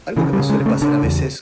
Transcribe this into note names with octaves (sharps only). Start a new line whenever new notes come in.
C#3 E3
G3
C#3
G#3
C#3
A3
C#3 D4
E2